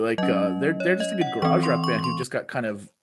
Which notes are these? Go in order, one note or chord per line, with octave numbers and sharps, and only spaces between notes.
F#3 C#4 D#5
C#5
D#5
F#5
E3 C4 C#6
C6
C#6
C6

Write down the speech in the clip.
Like uh, they're they're just a good garage rock band who just got kind of